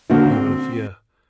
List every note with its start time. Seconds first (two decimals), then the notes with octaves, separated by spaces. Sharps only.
0.10 D#2 D3 A#3 F#4 C5 D5
0.32 C4